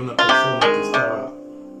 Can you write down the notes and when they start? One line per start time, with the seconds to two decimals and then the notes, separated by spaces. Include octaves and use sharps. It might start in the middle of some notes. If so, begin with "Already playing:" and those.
0.19 F4
0.29 C3 G4
0.61 D#3 G#3 G#4
0.94 C3